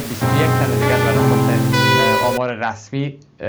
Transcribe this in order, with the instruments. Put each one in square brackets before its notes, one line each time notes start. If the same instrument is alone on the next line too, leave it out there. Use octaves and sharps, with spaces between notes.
[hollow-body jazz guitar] B1 F#2 B2 [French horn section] G#3 [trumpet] C4
[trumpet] D4
[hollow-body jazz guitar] A2 C3 [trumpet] C4
[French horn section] G4 C5 [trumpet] B4